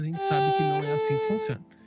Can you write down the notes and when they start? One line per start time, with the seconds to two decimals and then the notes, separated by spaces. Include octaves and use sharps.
0.18 G4
0.82 A4